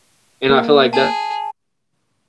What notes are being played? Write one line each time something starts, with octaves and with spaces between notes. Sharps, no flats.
A#3
G#4 G#5 A5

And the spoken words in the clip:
and I feel like that